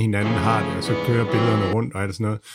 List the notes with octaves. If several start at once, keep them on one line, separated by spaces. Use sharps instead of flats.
C#3 F3 A3
E2 G#2 B3
E3 F#3 C4